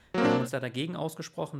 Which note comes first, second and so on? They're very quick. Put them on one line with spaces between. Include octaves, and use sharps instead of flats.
F#3 A#3 C4 D4